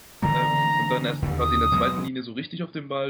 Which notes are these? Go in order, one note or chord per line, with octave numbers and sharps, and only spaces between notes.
D3 E3 A3 A#5
D#2 D3
D#6
B2 F#3 G#3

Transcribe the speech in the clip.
Ähm, mhm. Und dann erst quasi in der zweiten Linie so richtig auf den Ball.